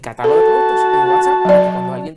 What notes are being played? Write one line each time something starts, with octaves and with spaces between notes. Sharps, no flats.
F#4 A4 A5
F#3 D5